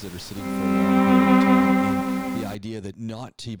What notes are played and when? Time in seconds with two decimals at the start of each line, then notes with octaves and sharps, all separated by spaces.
0.39 G3 C4